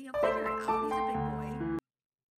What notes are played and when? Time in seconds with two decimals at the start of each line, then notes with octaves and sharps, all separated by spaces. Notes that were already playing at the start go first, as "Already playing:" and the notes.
0.14 D5
0.23 A3 C5 E5
0.46 C6 E6
0.68 A3 A5 D6
0.91 G5 C6
1.15 D2
1.60 E3